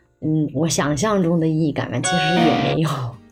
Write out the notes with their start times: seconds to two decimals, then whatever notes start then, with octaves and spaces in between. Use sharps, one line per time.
2.04 F#4 C#5 F#5
2.36 C#2 A#3 D#4 D5 F5